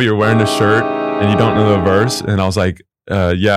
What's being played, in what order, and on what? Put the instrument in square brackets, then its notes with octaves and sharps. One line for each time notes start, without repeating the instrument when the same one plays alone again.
[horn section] C#3 E3 A3 D#4 G4